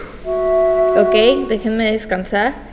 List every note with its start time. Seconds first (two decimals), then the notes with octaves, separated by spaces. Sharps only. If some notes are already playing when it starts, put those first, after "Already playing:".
0.25 F#4 E5